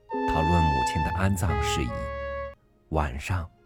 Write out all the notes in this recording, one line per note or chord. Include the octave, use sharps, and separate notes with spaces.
C4 G#4 B4 A5
E2 G#2
C#2 A2 G#4 B6
C#5